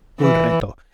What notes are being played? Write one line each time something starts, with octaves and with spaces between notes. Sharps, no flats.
E3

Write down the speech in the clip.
un reto.